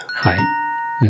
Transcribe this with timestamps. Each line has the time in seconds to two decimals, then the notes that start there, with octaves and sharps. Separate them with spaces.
0.09 F#6
0.23 A#6
0.38 A#5